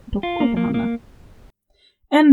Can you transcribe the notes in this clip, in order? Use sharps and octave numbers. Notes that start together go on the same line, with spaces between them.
F4
A#3
A#3
A#3